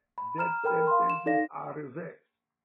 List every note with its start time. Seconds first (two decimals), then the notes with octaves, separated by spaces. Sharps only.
0.18 B5
0.38 A#5 F6 E7
0.64 A4 A#4 G5 B5 F6
0.87 F5 C6
1.10 E7
1.26 D#4 A4 D5 F5 A#6